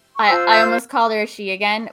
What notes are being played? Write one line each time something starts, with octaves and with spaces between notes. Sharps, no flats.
C#6
F4 C5 C6 E6
E6 G6